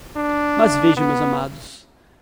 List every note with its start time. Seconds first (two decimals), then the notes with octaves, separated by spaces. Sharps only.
0.17 D4
0.97 B3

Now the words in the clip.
Mas vejam, meus amados,